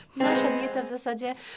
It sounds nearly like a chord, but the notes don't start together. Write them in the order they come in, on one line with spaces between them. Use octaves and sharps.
C4 G#3 B3 C5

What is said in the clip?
nasza dieta w zasadzie